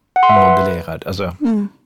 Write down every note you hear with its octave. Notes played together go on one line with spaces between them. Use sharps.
F#5
C6
E5
B4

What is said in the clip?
modellerad, alltså Mm.